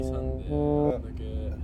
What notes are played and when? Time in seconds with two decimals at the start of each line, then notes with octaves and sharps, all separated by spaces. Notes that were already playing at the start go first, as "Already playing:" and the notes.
Already playing: C3
0.48 D3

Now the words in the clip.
123であんだけ